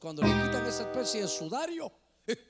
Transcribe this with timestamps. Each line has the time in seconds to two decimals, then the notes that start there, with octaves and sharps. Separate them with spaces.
0.22 D2 A#2 G#3 B3 D#4 G4